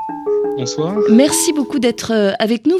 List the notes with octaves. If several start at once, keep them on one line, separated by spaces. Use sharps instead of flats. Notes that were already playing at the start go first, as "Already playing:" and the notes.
Already playing: A5
D4
G#4
D4
B4
D4
G#4
D4
E4 B5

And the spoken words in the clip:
Bonsoir. Merci beaucoup d'être euh, avec nous.